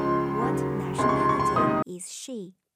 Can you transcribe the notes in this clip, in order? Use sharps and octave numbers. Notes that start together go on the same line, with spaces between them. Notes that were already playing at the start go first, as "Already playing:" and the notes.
Already playing: C#2 C#3 F3 G#3 C6
D#2 C#3 F#3 A#3
C#2 C3 F3 G#3 C6
C#6
C6
C#6
C6
C#2 C3 D#3 A#3 D#6